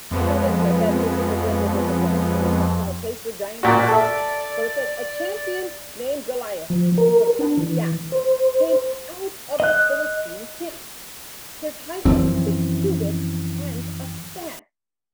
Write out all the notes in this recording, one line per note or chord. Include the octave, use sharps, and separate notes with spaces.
F2 F3 G#3 B3
A#2 F#4 D5
A4 E5
F3
A#4
D4
E3
C5
D#5 F#6
F#2 E3 F3 C4